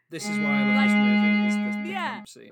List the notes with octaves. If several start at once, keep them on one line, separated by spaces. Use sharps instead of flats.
G#3 G#4